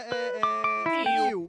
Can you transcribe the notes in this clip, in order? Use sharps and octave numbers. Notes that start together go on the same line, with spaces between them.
B4
D6
D6
E4
G5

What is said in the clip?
é, é Mil. Mil.